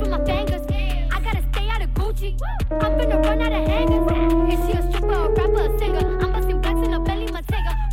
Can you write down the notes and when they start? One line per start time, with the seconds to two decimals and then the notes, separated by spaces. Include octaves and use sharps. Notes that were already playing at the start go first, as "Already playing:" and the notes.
Already playing: C4 D4
0.18 D4
2.71 D#4
2.92 D4
3.13 D#4
3.34 D#4
3.55 D#4
3.76 E4
3.97 F4
4.18 E4
4.40 F4
4.60 F4
5.03 G#4
5.24 A4
5.45 G#4
5.66 G#4
5.87 F#4
6.08 F#4
6.36 F#4
6.64 E4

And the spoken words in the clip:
with my fingers. Gucci. I'm finna run out of hangers. Is she a stripper, a rapper, a singer? I'm busting blacks in a belly, Montega.